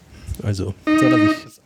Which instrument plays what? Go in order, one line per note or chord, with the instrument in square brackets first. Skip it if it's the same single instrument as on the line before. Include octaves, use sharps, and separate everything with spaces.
[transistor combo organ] D#4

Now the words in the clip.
Also, soll er sich.